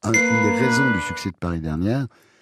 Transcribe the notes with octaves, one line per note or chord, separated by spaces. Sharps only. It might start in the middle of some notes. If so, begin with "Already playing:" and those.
A#3 B4 C7
D4 B4